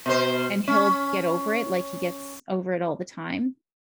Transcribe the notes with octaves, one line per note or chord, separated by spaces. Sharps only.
B2 C5
C#4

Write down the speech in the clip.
and he'll get over it like he gets over it all the time.